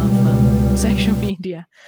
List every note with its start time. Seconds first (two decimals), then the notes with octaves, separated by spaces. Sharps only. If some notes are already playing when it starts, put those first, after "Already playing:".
Already playing: C#2 B2 G3